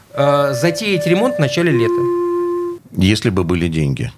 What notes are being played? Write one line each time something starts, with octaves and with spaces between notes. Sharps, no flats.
D5
D5
F4